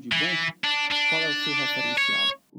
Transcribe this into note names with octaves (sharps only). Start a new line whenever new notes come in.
E3
D4
D4
C#5